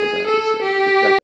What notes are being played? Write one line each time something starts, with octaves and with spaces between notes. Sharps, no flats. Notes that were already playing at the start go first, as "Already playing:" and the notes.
Already playing: G#4
A4
G4